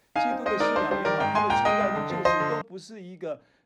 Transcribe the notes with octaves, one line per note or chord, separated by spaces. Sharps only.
D#4 F5 G#5
C4
G#3 C5 D#5
D#4 A#4 D5
D4 C5
G3 C5
D#3 A#4 D5
G#2 G5 A#5
G#3 G#5 C6
A#2 G5 A#5
G#3 D#5 G5
C2
D3
F3
F3 C5 D#5
D3